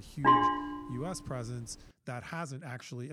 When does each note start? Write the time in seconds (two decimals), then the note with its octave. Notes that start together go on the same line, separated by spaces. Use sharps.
0.24 D4 F4 C6